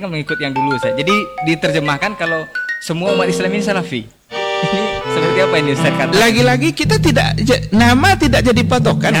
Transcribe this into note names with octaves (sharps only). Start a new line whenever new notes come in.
F#6
A5
F6
C5
D#6
F#5
C#5
B6
C6
A6
F#6
A#6
A#1 C4 A#4 C#6
G4 A#4 D5
C3 A4 B4
C3 E3 G3
C#3
A1 D#3 F#3
F#1 G2 A3
C2 A2
G2 E3 F#3
D3 E3 A3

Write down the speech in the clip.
kan mengikut yang dulu, Ustaz. Jadi diterjemahkan kalau semua umat Islam ini salafi. Ini seperti apa ini Ustaz kata? Lagi-lagi kita tidak nama tidak jadi patokan nah.